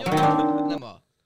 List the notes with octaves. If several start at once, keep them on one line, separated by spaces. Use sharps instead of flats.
F#3
D#3
C4
D4